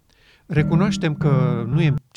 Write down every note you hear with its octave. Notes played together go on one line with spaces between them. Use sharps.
D#3 G3
D#3 G3
D3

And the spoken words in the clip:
Recunoaștem că nu e